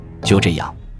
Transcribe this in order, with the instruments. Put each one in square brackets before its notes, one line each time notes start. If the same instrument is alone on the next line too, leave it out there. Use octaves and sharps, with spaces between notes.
[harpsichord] A1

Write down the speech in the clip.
就这样，